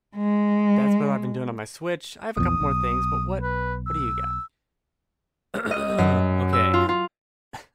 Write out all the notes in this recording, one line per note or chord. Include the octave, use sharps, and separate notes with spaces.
G#3
A#1 E2 D#6
B1
B4
E6
D#5
F#2
E6
F4
F4